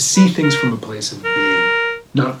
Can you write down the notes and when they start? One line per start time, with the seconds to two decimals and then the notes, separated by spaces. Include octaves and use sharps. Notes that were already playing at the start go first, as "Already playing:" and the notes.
0.16 B4
0.43 A#4
1.24 A#4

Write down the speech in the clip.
see things from a place of being, not